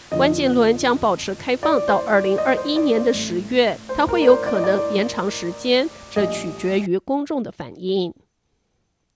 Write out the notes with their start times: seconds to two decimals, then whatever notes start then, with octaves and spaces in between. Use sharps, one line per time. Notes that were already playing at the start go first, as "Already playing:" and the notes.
0.11 F2 D3 F3 D#5
1.63 D5
1.88 C5
2.13 D5
2.38 D#5
2.57 C5
2.76 D5
2.95 C5
3.14 A1 A2 A3
3.89 C5
4.09 A#4
4.22 D5
4.27 C5
4.46 D5
4.55 D#5
4.64 D5
6.16 A#1 A2 G3 D#5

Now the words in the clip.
观景轮将保持开放到二零二一年的十月。它会有可能延长时间，这取决于公众的反应。